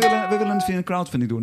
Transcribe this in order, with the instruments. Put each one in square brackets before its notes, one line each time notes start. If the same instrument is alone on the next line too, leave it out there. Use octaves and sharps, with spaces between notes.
[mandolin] F#4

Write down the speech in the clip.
willen, we willen het via een crowdfunding doen.